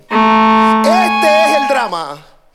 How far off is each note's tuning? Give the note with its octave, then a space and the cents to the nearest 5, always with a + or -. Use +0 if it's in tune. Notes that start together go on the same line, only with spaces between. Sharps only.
A3 +0 A#5 +0
G#5 +0 C#6 -5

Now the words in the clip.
Este es el drama